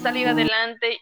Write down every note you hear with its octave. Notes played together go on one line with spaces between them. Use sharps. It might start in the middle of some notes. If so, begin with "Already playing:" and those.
Already playing: F3 B3 D#4
D#3 A#3 D#4